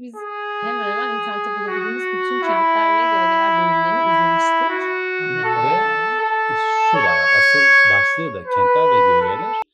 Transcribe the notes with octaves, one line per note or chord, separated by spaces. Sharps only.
G#4
F#4
E4
F#4
A4
A4
C#5
B4
A4